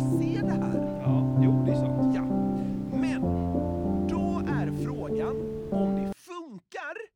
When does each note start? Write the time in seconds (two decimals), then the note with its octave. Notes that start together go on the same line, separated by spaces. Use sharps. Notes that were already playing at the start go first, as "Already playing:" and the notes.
Already playing: C3 D4
0.12 E3
0.43 G3
0.74 D4
1.05 C3
1.36 C3
1.68 D4
1.98 C4
2.30 G3
2.61 G3
2.92 C4
3.23 F2
3.54 D4
3.85 G3
4.16 G3
4.47 D3
4.78 D3
5.09 A3
5.40 A3
5.72 G3